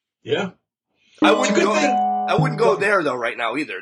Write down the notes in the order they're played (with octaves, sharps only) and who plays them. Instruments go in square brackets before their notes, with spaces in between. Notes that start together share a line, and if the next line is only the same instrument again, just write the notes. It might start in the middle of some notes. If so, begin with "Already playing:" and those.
[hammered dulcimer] G#3 D5 B5 [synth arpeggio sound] D#4
[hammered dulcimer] F#5 [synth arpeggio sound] C6
[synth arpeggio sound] D#3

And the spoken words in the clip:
Yeah. I It's a wouldn't good go thing. I wouldn't go there though right now either.